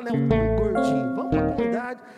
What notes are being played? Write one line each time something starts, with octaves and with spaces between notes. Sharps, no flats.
C#3 A#3
A1 A3
C4 C#5 F5
D#1 D#3
A#3